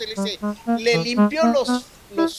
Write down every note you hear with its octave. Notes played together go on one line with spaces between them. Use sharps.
G3
G#3
A#3
E3
G#3
A#3
B3
E4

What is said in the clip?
y le dice, le limpio los, los